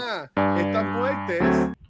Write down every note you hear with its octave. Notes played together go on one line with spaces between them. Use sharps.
G2 D5 G#5
D2 F#3 A3 C4 G#6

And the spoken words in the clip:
ah, estas muertes,